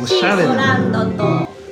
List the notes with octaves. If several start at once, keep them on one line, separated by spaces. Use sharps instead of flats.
A#4 C5 D5 F#5
A#3 B3 D#4 G4 C#5
A2 C#3 F#3
C3 E3 D#4 E4 C#6 D#6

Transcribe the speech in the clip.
おシーしゃれだな。ソランドと。